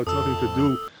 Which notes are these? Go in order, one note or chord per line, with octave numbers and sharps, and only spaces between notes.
F2 A4 A5 D#6 E6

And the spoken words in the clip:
It's nothing to do